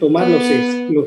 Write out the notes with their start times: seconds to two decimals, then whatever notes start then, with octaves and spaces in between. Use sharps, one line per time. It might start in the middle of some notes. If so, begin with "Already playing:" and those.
0.18 B3